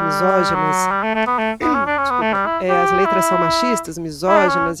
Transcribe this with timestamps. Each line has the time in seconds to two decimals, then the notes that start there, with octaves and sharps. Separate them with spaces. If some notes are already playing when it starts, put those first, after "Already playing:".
Already playing: G3
0.55 F#3
0.91 G3
1.03 A3
1.15 A3
1.27 B3
1.39 A3
1.63 B3
1.74 C#4
1.86 D4
1.98 C#4
2.10 B3
2.21 A3
2.33 G3
2.46 E4
2.69 G4
3.05 E4
4.28 E4
4.38 D4
4.48 C#4